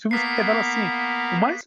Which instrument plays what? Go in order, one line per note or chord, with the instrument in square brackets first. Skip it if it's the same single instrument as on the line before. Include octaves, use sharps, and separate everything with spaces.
[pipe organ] A#3 B3 [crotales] B6 C7